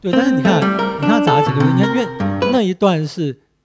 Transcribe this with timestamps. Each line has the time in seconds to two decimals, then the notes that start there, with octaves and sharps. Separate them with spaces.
0.13 C4
0.45 A3
0.62 G3
0.79 A#4
1.03 D4
1.27 A4
1.46 B2
1.60 C3
1.83 A#4
2.20 G2
2.42 B4